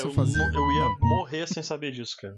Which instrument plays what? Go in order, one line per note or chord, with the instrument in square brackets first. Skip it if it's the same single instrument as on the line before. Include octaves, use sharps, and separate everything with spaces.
[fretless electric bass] A2 D3
[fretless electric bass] D#2 [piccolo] G6
[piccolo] B5
[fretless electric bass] F#2 B2 A#3 [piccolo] A#5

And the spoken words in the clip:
se eu eu, fazia. mo- eu ia Não. morrer sem saber disso, cara.